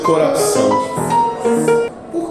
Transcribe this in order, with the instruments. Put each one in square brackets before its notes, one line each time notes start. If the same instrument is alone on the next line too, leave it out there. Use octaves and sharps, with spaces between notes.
[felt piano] C6
C#4
G#4
C4
B5
E1
A#5
A#3
D#3
A#4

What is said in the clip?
coração. Por